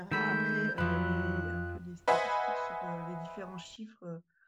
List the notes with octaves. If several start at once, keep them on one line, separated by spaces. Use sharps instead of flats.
D#3 G#3 A3 A4 B5 E6 G6
F2 F3 F#3 B5 F#6
B4 C5 D#5 E5 F#5 G#5